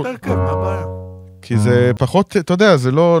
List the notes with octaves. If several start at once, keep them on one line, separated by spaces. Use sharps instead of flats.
F#2
G#2